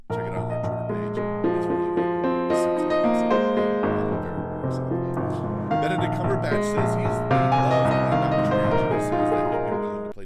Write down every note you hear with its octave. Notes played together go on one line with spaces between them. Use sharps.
A#1 A#4
A#1
D#5
A#1
G#3
G#3
F3
F3
F3
C4
F3 D#5
D#4
D#5
A#3
G#3 C5
G#3
G#1
F1
F1
C3
F3
G#1
G#2
D#3 F5
A#1
A#1
G#3
A#1
A#1
C3 F5
G#5
C3
D#5
C2
D#5
D#3 F5
D#5
G#2
C5
A#1
A#4
D#4 G#4
F4
D#4
G#4
D#4
A#4
G#3